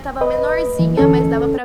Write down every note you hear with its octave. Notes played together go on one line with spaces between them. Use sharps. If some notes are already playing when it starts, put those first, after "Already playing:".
B4 D#5
E3
D2 C#4 A4